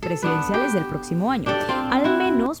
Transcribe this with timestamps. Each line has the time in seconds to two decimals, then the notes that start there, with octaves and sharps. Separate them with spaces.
0.03 A4
0.22 B3 D4 B4
0.54 G4
1.46 D4 G4 A4 D5
1.69 C4 F4
2.04 E4 F#4